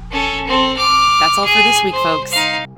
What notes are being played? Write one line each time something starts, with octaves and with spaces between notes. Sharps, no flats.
C#4 A4
C4 A4
D6 F6
G#4
C5
D#4 F5